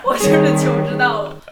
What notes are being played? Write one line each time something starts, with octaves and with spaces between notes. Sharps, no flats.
D#3 G3 C4 G#4 C#5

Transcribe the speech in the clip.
我就是求职道路。